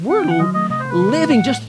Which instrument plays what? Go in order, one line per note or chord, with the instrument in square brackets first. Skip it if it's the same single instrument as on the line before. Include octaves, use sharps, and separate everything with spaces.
[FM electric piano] C4 [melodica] F#5
[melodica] G5
[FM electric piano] D#3
[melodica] F#5
[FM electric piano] F#3 [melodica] D#5
[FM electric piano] A3 [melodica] D#5
[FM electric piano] C3 [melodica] D#5
[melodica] C5
[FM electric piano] C3 [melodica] B4
[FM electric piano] D#3
A3
[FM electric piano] A2 [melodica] F#5
[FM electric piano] A2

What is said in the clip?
we're living just,